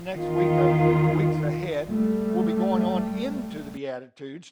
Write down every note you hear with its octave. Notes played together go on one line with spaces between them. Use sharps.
E2 D#3 F4
G3 A3